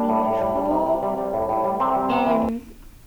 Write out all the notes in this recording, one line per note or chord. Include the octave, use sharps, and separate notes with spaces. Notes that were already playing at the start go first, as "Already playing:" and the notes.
Already playing: G3 D4
A2
A2
G3
G3
C3
C3
G3
G3
A2
A2
G3
C3 C4
G3
C3
E3